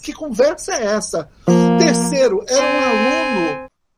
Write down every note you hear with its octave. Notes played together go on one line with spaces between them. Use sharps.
F3 A#3
C4 G#5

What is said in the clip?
Que conversa é essa? Terceiro, era um aluno,